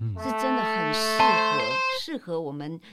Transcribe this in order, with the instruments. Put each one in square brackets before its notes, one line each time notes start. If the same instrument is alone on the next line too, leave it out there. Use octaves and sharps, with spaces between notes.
[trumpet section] A3
[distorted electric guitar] C5 C6 [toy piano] A5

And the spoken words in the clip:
是真的很适合，适合我们